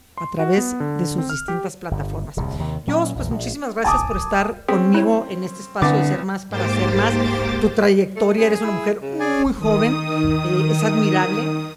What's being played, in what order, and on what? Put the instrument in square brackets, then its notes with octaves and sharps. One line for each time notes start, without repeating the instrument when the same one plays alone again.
[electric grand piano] C6
F#4
B3
D3
C4
F6
G4
[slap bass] G1
D1 C2 F2 C3
D#2 C3 D#3
A#2 F#3 C#4
A#1 E2
A#1
[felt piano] G#5 A5 D6 D#6
[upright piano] C4 C#4 [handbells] G#4 G5 B6
[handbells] E4 C#5
[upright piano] C2 B3 A6 [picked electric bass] D3 [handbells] D6
[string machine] G#2 A#3 G4 C5 D6 A6
[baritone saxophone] A3
[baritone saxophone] F#2 [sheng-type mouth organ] G#4
[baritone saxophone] E4
C#3
[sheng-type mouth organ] G#4 D5 G#5
[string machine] D#3 D#6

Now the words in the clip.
a través de sus distintas plataformas. Yo, pues muchísimas gracias por estar conmigo en este espacio de Ser Más para Ser Más. Tu trayectoria, eres una mujer muy joven, eh, es admirable